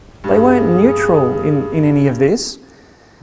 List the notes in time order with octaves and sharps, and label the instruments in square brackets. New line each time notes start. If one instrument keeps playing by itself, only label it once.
[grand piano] G2 [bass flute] G#4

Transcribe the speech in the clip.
They weren't neutral in, in any of this